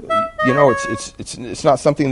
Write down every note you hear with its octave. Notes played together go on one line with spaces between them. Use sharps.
E5
D#5
C#5
D#5
C#5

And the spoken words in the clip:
you know, it's it's it's it's not something